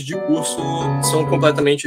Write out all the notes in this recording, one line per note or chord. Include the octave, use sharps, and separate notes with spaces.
F#3 D5
B3 A5
C#3 G#5
C#3 A5
B3 B5
C#3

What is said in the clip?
de curso que são completamente